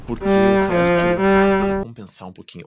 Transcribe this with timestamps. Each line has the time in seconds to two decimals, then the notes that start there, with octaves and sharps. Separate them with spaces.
0.23 G3
0.72 F3
1.20 G3